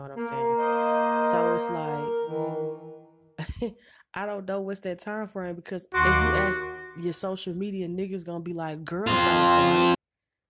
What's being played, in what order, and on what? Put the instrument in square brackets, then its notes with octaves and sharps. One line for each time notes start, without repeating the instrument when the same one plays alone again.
[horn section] A#3
[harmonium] C5 D#5
A#4
D#3 E3
[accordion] D#2 C6 D6 [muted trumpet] F#4
[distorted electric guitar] C4 F4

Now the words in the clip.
what I'm saying? So it's like I don't know what's that time frame because if you ask your social media niggas gonna be like, girls don't fart.